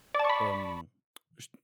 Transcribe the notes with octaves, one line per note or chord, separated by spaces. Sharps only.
D5 A5 B5 C#6